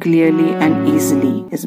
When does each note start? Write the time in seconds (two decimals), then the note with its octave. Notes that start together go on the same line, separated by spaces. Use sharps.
0.22 F#3 F#4
0.65 A2 C#4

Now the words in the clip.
clearly and easily is